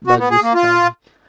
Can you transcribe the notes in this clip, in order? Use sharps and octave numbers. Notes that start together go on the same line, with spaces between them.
F#4
B3
G#4
A#3
F4